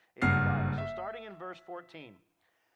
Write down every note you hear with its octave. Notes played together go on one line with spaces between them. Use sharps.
F#1 G2 F#5 F6 C7
E5